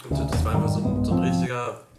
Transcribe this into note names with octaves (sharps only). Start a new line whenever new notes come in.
D2 C#3
E1 D#2
G#2 D#3 F#3 G3
B1 G2 G#3 B3
G#2 F3 C4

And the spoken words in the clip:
Und das war einfach so ein, so ein richtiger